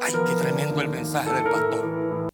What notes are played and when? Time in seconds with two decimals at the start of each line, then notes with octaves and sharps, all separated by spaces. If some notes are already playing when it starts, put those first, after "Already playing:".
Already playing: B3
0.13 F3 A#4
0.42 D3
0.70 D#2
0.98 D#2
1.26 A2 A4
1.46 A#4
1.55 A2
1.83 E3
2.11 A2